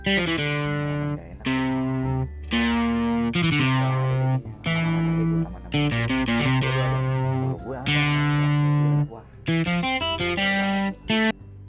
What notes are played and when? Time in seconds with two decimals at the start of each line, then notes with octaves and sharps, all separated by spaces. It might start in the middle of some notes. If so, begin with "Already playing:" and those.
0.06 G3
0.17 F3
0.27 E3
0.38 D3
1.46 C3
2.53 A#2
3.35 F3
3.43 E3
3.52 D3
3.60 C3
4.66 E3
5.74 D3
5.92 A#2
6.10 C3
6.28 A#2
6.40 D3
6.45 C3
6.63 C3
7.88 D3
9.49 E3
9.67 F3
9.84 C4
10.02 E4
10.21 F3
10.38 G3
11.10 A3